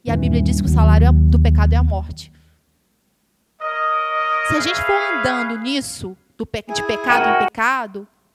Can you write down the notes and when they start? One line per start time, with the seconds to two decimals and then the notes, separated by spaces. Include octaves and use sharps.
0.07 D#1 G2 E3
0.64 D#2 F#3
3.61 A#4 C#5 D#5
4.56 G#4 B4 C#5 E5 F5
6.69 E4 G#4 G#5
7.10 F#4 A#4 G5 D#7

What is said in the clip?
E a Bíblia diz que o salário é do pecado é a morte. Se a gente for andando nisso, de pecado em pecado,